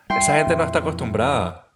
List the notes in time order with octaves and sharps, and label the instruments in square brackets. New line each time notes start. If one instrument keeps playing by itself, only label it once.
[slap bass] G3 [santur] E4 G4 [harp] G5 C6
[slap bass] F2 A#2 E3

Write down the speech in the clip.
Esa gente no está acostumbrada.